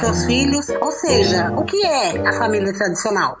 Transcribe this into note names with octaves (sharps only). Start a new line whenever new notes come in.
E2 D#3 F3
A#4 C#5 D#5
F2 A#2 G4 B4 D#5 G#5
G2 A#2 D3 G#3
D#5
G2 D4 F#4 A#4 C#5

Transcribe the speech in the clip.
seus filhos. Ou seja, o que é a família tradicional?